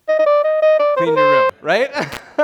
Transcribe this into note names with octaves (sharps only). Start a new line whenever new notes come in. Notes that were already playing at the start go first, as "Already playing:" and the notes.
D#5
D#5
D5
D#5
D#5
D5
C5
A#4
C5